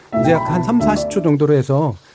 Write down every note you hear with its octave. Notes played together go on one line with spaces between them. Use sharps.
B1 A2 A3 E5
G5
B5
B1 B2 B3 A5
D2 D3 A3 E5
D5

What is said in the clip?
이제 약 한 3, 40초 정도로 해서